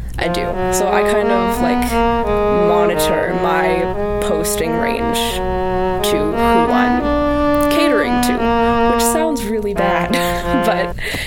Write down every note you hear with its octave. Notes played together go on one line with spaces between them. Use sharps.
F3
F#3
G#3
A#3
B3
A#3
G#3
D#3
F#3
G#3
A#3
A#3
F#3
G#3
A#3
B3
D4
B3
A#3
F3
F3
F3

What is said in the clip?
I do. So I kind of like monitor my posting range to who I'm catering to, which sounds really bad, but